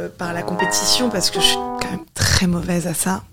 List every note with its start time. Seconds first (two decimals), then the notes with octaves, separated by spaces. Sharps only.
0.24 G#2
0.59 A#5
1.35 B3 G4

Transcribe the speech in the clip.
par la compétition parce que je suis quand même très mauvaise à ça.